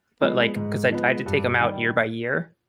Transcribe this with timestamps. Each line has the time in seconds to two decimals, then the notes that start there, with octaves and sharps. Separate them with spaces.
0.21 F3 G#3 B3
0.56 G#2
0.91 F3 G#3 B3
1.26 G2
1.60 D#3 G3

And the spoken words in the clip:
but like because I, I had to take them out year by year.